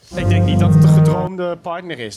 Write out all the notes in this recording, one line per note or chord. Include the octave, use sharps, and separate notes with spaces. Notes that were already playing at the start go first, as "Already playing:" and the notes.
G1 G2 F3
D#3